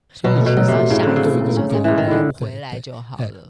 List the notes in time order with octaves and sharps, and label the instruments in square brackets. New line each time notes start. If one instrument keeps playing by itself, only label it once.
[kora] B2 [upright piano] F#3
[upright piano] A3
[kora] B2
[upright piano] F#3
[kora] C3
[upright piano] A3
[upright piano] A2 [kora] C#3
[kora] D3 [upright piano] C4
[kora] C#3
[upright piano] A3
A3
C#4
G#3
[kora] E3
[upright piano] G#3
[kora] D#3
[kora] D3 [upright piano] E4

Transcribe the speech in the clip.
所以等到下一次的时候再把它补回来就好了。